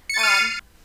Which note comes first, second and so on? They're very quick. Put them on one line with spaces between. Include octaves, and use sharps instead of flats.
C#7 A6 D#7 F6 C7